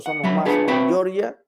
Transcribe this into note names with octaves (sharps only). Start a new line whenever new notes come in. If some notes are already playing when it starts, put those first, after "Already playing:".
F#5
F#3 E5 B5
D4 F4 G#4 B4 F#5
C4 F#4 B4 E5 G5 B5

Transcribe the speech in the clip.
Somos Más en Georgia